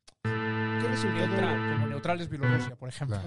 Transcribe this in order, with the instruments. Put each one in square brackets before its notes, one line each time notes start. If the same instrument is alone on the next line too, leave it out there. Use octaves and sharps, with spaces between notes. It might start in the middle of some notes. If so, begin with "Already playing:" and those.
[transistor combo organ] A2
B2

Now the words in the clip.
Sí. ¿Qué Ne- resultado- Neutral, como neutral es Bielorrusia, por ejemplo.